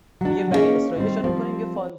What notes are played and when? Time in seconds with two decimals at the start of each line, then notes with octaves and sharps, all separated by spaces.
0.21 F#3 D4
0.51 A#3 C#4 D#4 E4 G#4 D#5
0.96 D#3 G3 C4
1.24 F3 G3 C4